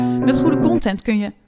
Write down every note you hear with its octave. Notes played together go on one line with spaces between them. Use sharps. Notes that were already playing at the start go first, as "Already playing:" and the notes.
Already playing: B2 B3
C4
C#4
C3 C4
A#2 A#3